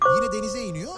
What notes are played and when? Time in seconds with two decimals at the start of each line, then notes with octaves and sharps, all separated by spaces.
0.02 C5 C#6 D6